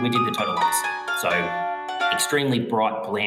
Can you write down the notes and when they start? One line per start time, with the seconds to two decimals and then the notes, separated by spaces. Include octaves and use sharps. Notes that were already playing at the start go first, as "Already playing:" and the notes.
Already playing: D4 G#4
0.15 D#6
0.38 D6
0.57 B5
0.61 D4 F#4 A#5
0.84 G#5
1.08 F5
1.30 D4 F#4
1.88 F#5
2.00 D4 F#4 F5